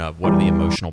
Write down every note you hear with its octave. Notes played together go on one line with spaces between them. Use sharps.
E2 E3 G3